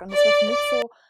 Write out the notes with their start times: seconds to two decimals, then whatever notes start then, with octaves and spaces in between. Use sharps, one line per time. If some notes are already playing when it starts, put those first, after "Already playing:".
0.13 D5
0.50 D5